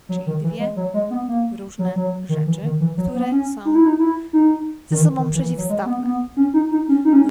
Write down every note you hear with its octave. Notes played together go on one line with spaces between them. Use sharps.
F#3
D#3
E3
G#3
F#3
G#3
B3
A#3
F#3
F#3
D#3
E3
D#3
E3
F#3
B3
C#4
D#4
E4
D#4
E4
D#4
D#3
E3
D#3
E3
E3
F#3
G#3
B3
B3
C#4
D#4
D#4
C#4
D#4
C#4